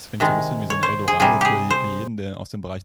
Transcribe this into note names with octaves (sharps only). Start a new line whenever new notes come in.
C3 D#3 G#3
C#5
C5
G#4
C3 G3 G#4
G4 G#4
C5